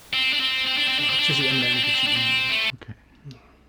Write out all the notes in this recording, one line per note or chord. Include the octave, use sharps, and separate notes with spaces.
C4
D4
C4
C4
D4
C4
D4
C4
D4
C4
D4
C4
D4
C4
D4
C4
D4
C4
A3